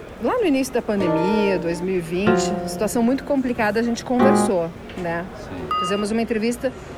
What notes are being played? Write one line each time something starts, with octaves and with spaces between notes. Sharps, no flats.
D4 D#4 G4 A#4
F3 F#3 F4
A#2 G#3 C4 F#4 G4
D#6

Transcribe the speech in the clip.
lá no início da pandemia, 2020, situação muito complicada, a gente conversou, né? Sim. Fizemos uma entrevista